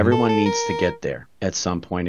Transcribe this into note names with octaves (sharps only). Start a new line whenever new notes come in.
A4
A4
A#4